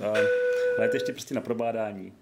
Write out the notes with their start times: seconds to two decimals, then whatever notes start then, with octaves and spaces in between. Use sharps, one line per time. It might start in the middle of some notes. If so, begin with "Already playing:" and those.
0.15 B4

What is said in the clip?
A, ale je to ještě prostě na probádání.